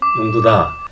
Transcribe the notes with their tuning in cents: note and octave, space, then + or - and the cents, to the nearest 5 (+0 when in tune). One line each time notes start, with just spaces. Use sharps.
D6 -5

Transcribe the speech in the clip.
용도다.